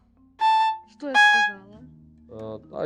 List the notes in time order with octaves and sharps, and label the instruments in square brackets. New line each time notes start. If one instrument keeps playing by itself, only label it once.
[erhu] A5
G#5